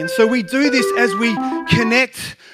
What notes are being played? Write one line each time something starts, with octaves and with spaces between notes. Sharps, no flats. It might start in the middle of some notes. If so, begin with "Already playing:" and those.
Already playing: C5
B4
G4
G4
G4
E4
C4
E4
E4
F#4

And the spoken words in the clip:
And so we do this as we connect